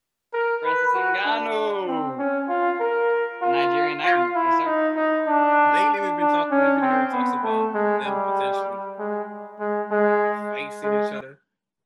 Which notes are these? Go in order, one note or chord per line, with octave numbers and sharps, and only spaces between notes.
A#4
B4
F#4
D4
C4
C#4
F4
A#4
F4
F4
E4
D#4
D#4
D4
D4
C#4
C4
B3
A3
G#3
G3
G#3
G#3
G#3
G#3